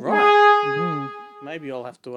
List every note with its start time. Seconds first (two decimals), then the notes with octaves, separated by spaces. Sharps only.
0.11 G#4